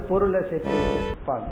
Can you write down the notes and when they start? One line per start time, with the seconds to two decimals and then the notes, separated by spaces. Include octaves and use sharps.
0.63 C#2 G3 A4 B4